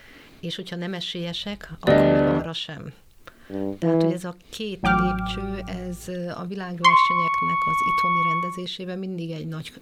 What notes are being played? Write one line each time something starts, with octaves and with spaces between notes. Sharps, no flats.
D2 G3 B3 D4 D5 D#5
G2
E3
A1 F#3 G5 D6 F6
C6 C#6